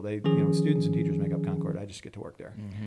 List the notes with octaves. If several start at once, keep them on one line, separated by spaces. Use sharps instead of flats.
D#3 F3 C#4 G#4